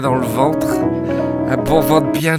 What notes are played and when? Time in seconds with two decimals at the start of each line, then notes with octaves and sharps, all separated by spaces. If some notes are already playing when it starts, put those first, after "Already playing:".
0.04 E1 E2 C#3 E3 G#3 E4
0.16 C#4
0.22 D#4
0.42 D#4
0.52 C#4
0.61 D#4
0.71 F#4
0.80 E1 E2 B2 F#3 E4
1.09 C#4
1.19 D#4
1.39 E4
1.58 D#2 D#3 G#3 D#4
1.67 C#4
1.76 D#4
1.97 D#4
2.04 E4